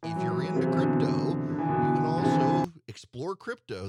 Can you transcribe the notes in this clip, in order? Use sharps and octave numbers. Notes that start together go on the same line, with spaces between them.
E3
F#3
E3
F#3
C3 E3
C3
B2 D3
D3
E3
B2 D3
D3
C3 E3